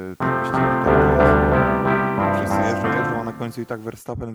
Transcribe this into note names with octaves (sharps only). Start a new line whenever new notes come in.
C3 F3 A3 C4
C3 F3 A3 C4
D2 C3 G3 B3 D4
D2 C3 G3 B3 D4
C3 G3 B3 E4 G4
C3 G3 B3 E4 G4
G2 F3 C4 E4
G2 F3 C4 E4
D3 A3 C4 F4